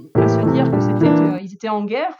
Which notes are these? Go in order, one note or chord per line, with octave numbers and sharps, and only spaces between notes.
A2 E3 A#3 E4 G4
C3 E3 A3
A#2 G3 D4 G4
E3 A#3 D4